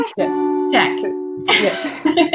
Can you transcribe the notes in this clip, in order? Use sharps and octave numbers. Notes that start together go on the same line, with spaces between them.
D4 F#4